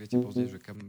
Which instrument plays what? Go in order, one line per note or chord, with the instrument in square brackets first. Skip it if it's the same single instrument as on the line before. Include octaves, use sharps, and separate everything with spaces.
[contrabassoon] B2
B2